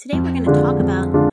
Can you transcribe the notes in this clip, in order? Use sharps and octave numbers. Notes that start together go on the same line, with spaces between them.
F2
D3 G#3 D4 F4
F2
D3 G#3 D4 F4